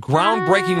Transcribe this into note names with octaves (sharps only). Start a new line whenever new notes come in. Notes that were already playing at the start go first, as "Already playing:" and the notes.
D#4
E4
F#4